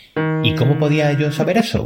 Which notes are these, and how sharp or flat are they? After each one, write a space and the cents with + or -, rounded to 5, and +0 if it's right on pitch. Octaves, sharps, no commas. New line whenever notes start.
D#3 +20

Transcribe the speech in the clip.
¿Y cómo podía yo saber eso?